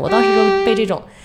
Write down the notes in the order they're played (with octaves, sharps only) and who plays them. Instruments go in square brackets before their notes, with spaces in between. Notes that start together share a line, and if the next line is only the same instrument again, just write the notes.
[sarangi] G4